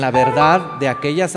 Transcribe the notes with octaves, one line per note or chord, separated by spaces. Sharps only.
A5
A4
B4
D6